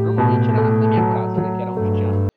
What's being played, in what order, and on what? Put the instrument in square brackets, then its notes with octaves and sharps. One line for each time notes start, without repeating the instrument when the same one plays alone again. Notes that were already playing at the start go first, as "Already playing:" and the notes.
Already playing: [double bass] A2 [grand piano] G4
[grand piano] B2
A3
F#3
F#3
[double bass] G2 [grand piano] A3